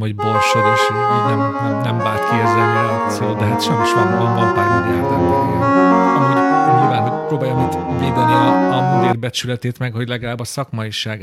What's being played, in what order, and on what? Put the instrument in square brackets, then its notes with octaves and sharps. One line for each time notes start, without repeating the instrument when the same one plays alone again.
[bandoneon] G#4
C5
C5
G#4
G#4
G#4
G#3
C#4
C#4
C#4
G#3
F3
C#5
G#4
A#3
F4
G#4
C#5
A#3
G#2
G#2
G#2
A#3
A#3
F4
F#3
A#2
F#3
F4
F4
F2
F2
C#3
F2
C#3
F2
C#4
F#3
A#3
C#4
C#4
F#4
D#3
D#3
G#3
G#3
D#3
D#3
D#3
F2
F2
F2
A#3
D#4
C#4
F#3
F#4
F#3
A#2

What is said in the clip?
hogy borsod, és így nem, nem, nem vált ki érzelmi reakció, de hát sajnos van, van, van pár milliárd ember ilyen. Amúgy nyilván, hogy próbáljam itt védeni a, a mundér becsületét meg, hogy legalább a szakmaiság